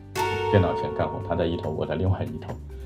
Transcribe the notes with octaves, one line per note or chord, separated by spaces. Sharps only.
F#4 A4 A#4